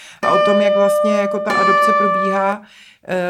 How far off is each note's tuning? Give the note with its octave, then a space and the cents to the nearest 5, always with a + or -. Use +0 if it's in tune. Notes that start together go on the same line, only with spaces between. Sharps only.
D5 +30
D5 -5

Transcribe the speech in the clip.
a o tom, jak vlastně jako ta adopce probíhá,